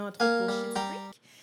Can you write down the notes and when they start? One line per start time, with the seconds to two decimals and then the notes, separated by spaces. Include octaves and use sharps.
0.20 A#3 F5 G#5
0.48 G3
0.76 G3 G5 A#5